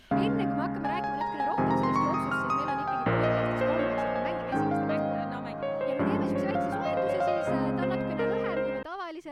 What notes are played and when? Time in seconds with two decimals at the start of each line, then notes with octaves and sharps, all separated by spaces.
0.11 D#2 C#3 G#3 C#4 F5
0.85 G#5
1.04 G#5
1.21 A#5
1.40 G#5
1.58 F2 C3 D#3 G#3 C4 G#5
1.71 A#5
1.83 C6
1.96 C#6
2.14 D#6
2.32 F6
2.50 D#6
2.68 G#5
2.88 G5
3.06 A#1 A#2 F3 A#3
3.23 D#5
3.61 C5
3.79 C#5
3.98 G#5
4.16 G#5
4.52 G#2 D#3 G#3 C#4 G5
4.71 F5
4.89 D#5
5.63 C#5
5.81 C5
5.99 G#1 G2 F3 G#3 C#4
6.36 C#5
6.55 F5
6.72 G5
6.85 D#5
6.97 C5
7.10 C#5
7.20 F5
7.28 D#5
7.47 C#2 C#3 G#3 C4 D#5
7.83 C5
8.19 A#4
8.57 C5